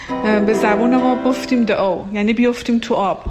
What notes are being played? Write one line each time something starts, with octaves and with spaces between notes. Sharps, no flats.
F#3 C4 F#4 B4 D#5
E4 G4
F#3 C4 E4 F#4 G4 B4 D#5
G3 C4 F#4 C5 E5